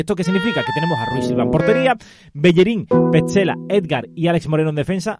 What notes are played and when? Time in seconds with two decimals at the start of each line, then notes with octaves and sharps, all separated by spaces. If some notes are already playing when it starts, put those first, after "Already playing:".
0.23 A#4
0.66 A5
1.12 A1 E2 B2
1.58 E3 C#4 E4 C5
2.91 E3 B3 F#4 B4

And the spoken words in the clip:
¿Esto qué significa? Que tenemos a Ruiz Silva en portería, Bellerín, Petzela, Edgar y Alex Moreno en defensa.